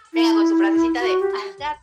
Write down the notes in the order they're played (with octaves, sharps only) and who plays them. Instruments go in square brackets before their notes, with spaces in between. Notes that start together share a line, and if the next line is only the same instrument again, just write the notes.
[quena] E4
F#4
G4